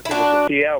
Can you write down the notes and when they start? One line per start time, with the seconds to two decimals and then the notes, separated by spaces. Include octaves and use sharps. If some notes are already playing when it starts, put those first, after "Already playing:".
0.05 E4
0.11 D4 F#4